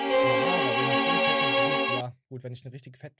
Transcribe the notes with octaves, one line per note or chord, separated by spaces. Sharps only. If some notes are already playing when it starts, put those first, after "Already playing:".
Already playing: A#3 C#4 G4
C5
C#5